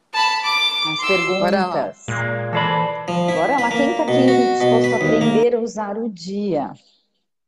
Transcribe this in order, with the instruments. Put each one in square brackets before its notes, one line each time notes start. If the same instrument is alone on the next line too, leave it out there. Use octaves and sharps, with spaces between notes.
[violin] A5 B5
D6
C6 E6
[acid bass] A#2 [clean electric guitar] G#3 A#3
[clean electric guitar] E3 C5 B5 [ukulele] A4 B4 D5
[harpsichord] F3
E4
B4
A#3
B2
F#4
B2
B4
D#2
A#3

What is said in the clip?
As perguntas. Bora lá. Quem está aqui disposto a aprender a usar o dia?